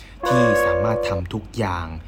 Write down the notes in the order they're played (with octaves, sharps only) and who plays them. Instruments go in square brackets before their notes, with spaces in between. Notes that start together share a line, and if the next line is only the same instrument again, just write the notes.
[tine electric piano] F4 B4 D5 [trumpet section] C#5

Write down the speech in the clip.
ที่สามารถทำทุกอย่าง